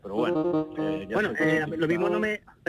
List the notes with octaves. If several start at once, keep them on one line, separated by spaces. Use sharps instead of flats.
D#3
F3
D#3
F3
D#3
D#3
D#3
F3